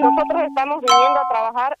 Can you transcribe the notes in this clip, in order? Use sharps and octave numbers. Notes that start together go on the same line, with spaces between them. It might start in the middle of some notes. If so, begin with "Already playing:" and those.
C#4 A5
F#5 C6 E6